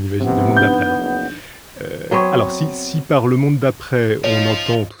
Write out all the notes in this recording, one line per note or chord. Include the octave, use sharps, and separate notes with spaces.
C3 F3 B3 C#4
D4 D#4 G6
F#1
F#3 B3 C4 C#5
F3 D#4 F4 C#5 F7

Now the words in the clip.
imagine le monde d'après alors euh, alors, si, si, par le monde d'après, on entend tout